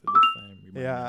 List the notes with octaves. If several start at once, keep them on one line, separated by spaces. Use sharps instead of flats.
D6
E6
F7